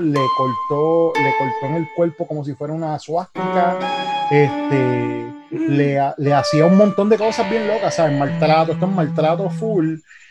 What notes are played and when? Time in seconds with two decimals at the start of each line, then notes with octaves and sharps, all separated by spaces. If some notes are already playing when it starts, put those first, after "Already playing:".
0.16 C6
1.15 A4
3.35 F#3
3.81 G#5
4.46 D4
6.27 D5
7.22 D5 E5 A5
8.28 E3